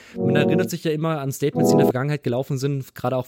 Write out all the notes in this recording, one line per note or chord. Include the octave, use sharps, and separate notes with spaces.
A2 F#3 A#3
A#2 G3 B3 E4 G#4